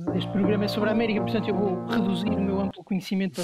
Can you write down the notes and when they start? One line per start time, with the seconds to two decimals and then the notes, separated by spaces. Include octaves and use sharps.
0.07 A#1
0.44 A#1
0.80 A#3
1.17 A#2
1.54 F3
1.90 A#3
2.27 F2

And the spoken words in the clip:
este programa é sobre a América, portanto eu vou reduzir o meu amplo conhecimento para